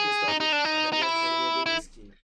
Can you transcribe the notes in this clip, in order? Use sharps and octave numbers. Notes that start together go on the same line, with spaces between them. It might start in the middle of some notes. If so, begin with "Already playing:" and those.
Already playing: G#4
D#4
D#4
D4
D#4
D#4
E4
E4